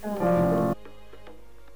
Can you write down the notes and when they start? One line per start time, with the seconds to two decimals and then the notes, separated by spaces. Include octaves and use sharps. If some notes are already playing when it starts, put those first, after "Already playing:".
0.20 F3 D5
0.36 A1
0.51 A3